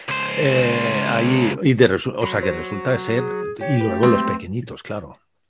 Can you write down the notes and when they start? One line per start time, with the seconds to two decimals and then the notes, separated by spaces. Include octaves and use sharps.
0.09 C#2 C5
2.23 F#3 B5 C6 C#7
2.43 C5
3.16 G#4
3.61 G4 C#5
3.81 A3 B4
4.03 F#3 G#3 C4 B4